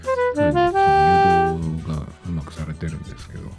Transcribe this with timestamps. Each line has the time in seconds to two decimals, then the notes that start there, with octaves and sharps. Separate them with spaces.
0.07 C5
0.16 B4
0.36 D4
0.54 F4
0.73 G4